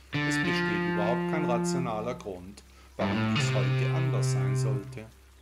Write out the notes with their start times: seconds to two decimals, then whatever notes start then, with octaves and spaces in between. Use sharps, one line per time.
0.14 D3
0.45 F3
3.01 G2
3.11 A2
3.36 D3
3.40 C3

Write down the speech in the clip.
Es besteht überhaupt kein rationaler Grund, warum dies heute anders sein sollte.